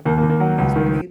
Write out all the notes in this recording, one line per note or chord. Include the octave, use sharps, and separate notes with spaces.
D#2 A#3
A#3
D#2
A#3
F#3
C#2
D#3